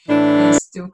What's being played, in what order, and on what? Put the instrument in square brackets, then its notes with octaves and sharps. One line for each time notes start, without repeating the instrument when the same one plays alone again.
[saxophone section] A2 E3 D4